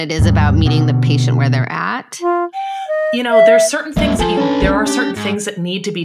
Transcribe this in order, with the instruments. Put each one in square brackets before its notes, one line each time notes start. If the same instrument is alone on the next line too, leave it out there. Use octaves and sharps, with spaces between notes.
[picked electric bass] D#2 G#2 G3
B2 D3
[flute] F4
G5
D#5
E5
[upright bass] C#2 G2 [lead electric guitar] F#3 A#3 [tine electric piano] D#5 E5
[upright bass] D3 [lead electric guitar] F3 [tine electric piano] A4 G#5 A5
[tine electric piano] C#4 D4 A5 [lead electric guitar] A4 B4
[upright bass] A3 C4
[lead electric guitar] G4
G#2